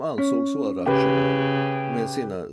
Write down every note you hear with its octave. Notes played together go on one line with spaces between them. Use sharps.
C#4
C#3 G4 B4